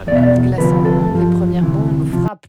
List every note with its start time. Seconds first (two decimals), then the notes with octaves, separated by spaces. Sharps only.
0.07 E2 D5
0.12 B2 E5
0.23 D5
0.58 D2 C3 F3 B4
0.85 A4
1.10 G2 F3
1.61 D2 C3 E3
2.13 C3 F3